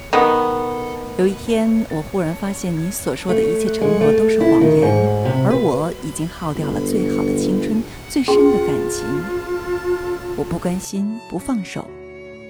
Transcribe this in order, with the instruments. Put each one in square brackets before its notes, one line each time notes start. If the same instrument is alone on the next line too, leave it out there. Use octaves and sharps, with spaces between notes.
[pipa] D#3 B3
[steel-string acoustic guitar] A3
G#3
A3
E4
D#3
G#2
C3
B4
[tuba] G1
[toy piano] C#4 G#4 C6 [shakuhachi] F4